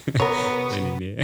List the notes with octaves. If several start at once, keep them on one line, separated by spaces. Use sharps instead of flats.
C3 B3 A#4 C#5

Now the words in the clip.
nee, nee, nee.